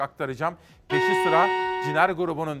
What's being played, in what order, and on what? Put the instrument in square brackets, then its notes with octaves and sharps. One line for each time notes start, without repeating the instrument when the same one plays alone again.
[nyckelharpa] F#4 A#5